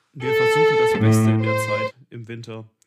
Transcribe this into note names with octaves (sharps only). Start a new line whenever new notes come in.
A4
A2
C5